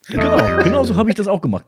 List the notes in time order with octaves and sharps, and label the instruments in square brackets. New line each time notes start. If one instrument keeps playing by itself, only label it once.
[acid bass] E2 [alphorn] A3 [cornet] D#5
[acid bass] F2 [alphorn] G3